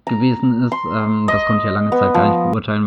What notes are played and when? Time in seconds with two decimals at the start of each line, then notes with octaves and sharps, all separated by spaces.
0.07 A#5
0.72 C6
1.28 D#5
1.92 B3
2.14 F3